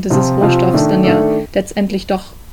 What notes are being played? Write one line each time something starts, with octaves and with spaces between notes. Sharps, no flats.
C3 F3 C4 F4
C3 F3 C4 F4
D#3 A3 D4 A4
D#3 A3 D4 A4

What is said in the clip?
dieses Rohstoffs dann ja letztendlich doch